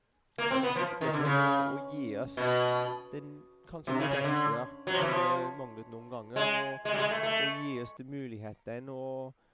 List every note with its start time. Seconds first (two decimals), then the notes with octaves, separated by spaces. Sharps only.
0.38 A#3
0.51 C4
0.63 B3
0.76 F3
1.01 D#3
1.13 D3
1.25 C#3
2.37 B2
3.87 C3
4.00 C#3
4.11 C#3
4.24 D3
4.87 F#3
4.94 F3
5.01 E3
5.08 F3
6.36 G#3
6.85 G#3
6.94 G3
6.98 G#3
7.11 A3
7.23 A3